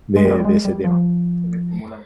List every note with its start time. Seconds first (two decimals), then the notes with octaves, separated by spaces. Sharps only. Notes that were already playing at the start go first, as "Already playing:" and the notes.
0.16 G#3
0.25 G3
0.40 G3
0.45 G#3
0.65 G3
0.84 F3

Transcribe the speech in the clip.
ese tema.